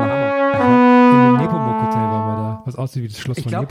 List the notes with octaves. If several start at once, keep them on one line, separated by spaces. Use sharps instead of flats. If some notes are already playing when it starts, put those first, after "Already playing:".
Already playing: C#4
B3
A3